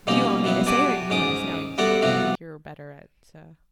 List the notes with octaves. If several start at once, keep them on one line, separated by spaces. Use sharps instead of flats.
B2 F3 G3 A#3 C#4 D#4
B2 F#3 B3 E4
F#4 G4 B4 D5 G#5 A5
G#2 C#4 D6 D#6
G3 A3 B3 F#4 D5 F#5
G2 C3 F3 B3 E4 F#4